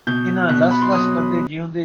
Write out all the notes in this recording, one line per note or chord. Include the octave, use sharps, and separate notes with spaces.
B2 G6
B2 F#6
B5
C6
F#3 D#6